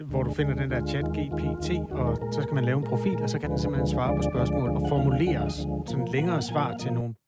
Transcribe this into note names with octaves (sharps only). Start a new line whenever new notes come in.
D2 D3 G#3
D2 D3 G#3
D2 D3 G#3 F4
D#2 D#3 G#3
D#2 D#3 G#3 F4
D#2 D#3 G#3
D#2 D#3 G#3 F#4
A#4
A#2 G#3 A#4
A#2 G#3
A#2 G#3 A#4
A#2 G#3
D2 D3 F3 G#3 B4
D2 D3 F3 G#3
D2 D3 F3 G#3 D5
D2 D3 F3 G#3
D2 D3 F3 G#3
F#5
D2 D3 F3 G#3 F5
F5
D2 D3 F3 G#3 F#5
F5
D#5
D2 D3 F3 G#3
A#2 F3 A#3
A#2 F3 A#3 F#5
F5
F#5
A#2 F3 A#3 G#5
F#5
F5
A#2 F3 A#3 D#5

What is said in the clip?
hvor du finder den der chat GPT, og så skal man lave en profil, og så kan den simpelthen svare på spørgsmål og formulere sådan længere svar til nogle